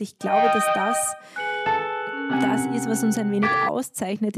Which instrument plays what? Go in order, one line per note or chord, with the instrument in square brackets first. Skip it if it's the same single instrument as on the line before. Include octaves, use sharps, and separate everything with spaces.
[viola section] D#5 G5
[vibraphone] G#4 B4 G#5 [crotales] F#6 C#7 F#7
[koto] A4
[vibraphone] C#4 A#4
[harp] C3 F#5 G#5
[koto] G4 [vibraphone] A4 A#4 [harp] D6 [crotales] G#6 A6 B6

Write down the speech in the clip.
ich glaube, dass das das ist, was uns ein wenig auszeichnet